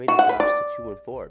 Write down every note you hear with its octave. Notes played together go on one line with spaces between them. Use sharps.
F#4
F#5
B4
D5